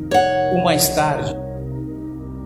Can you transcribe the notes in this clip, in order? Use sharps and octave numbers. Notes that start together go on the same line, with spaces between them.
C#5 F#5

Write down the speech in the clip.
o mais tarde.